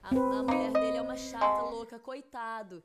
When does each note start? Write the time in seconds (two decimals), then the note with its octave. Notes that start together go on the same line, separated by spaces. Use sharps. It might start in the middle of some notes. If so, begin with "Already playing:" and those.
0.12 C4 B4
0.48 A#3 C4 D#4
0.75 D#5
1.41 G#3 F#4 A4